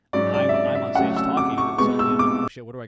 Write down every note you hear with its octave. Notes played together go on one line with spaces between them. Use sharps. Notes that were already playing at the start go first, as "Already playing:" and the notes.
G#2 F#3 C#4 D5
D5
E5
D5
E5
C#3 F#3 A3 C#4 F#5
E6
D6
C#6
B2 G#3 B3 C#6
E6
D6